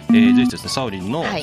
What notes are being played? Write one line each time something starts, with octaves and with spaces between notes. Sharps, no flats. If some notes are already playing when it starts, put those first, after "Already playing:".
A#3
B3